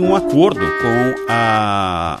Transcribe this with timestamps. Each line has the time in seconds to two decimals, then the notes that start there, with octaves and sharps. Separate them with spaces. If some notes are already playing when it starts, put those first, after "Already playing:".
0.02 D4 F4 E5
0.56 D#4 G4 D6
1.27 D#4